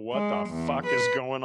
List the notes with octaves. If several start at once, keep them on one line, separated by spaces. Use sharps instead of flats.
G#3
E2
B4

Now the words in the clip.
what the fuck is going